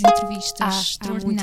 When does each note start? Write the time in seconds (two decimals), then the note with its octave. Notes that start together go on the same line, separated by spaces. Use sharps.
0.04 G#4 F5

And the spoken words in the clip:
entrevistas há, há extraordinárias.